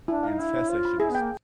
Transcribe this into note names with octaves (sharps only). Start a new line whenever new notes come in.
D4 E4
D#4 F5
D4 E4
C#5
F4 C5
B5
E4 G#4
B3
G5
A#3